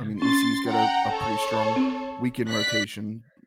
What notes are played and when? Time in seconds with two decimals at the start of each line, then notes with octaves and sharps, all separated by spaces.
0.22 C#4 C6 A6
0.68 F#5 G5 A#5
1.11 A4 C#5
1.76 C4
2.51 D5 F#6 B6